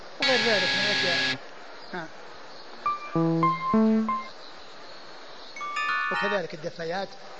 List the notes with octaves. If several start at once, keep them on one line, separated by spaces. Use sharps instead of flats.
C3 C#4
D6
E3
C6
A3
C6
D6 C#7
D6 D#6 A6 D7 D#7 F7
C#6 D#6 F6 F#6 A6
G#5 A#5 F6 A#6 E7 G7